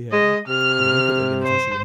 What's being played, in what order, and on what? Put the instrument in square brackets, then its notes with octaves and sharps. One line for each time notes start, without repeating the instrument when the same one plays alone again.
[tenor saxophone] G#3 [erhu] D#5
[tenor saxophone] C3 [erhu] F6
[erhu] C5